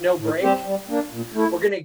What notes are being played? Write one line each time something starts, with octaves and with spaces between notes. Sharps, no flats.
A2
G3 C4 G4 C5
G3
A#3 D4
A#2
A3 E4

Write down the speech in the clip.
no break, we're going